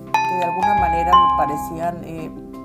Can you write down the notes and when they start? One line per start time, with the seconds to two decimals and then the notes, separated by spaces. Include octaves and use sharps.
0.14 A5
0.63 G#5
1.13 C6